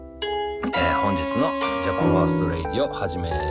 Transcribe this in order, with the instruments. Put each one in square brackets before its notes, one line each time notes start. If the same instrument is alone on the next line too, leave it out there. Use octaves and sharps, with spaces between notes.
[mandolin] G#4
[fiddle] C#4 [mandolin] F5 B5
[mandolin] A#3 D6
[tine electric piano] E3 D4 F#4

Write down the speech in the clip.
えー、本日の Japan First Radio を始め